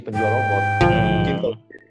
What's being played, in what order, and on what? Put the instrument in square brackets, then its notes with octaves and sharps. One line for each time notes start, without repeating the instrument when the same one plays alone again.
[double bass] G#2 [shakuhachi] G5
[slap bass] B1 D3 D#3 [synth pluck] F3